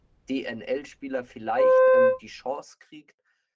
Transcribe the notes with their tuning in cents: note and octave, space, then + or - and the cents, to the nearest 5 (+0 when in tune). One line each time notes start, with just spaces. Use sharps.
C5 -20